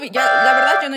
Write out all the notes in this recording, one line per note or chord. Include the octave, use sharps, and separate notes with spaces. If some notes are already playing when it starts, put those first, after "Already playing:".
D5 E5 F5 G5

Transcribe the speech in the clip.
vi, ya, la verdad, yo no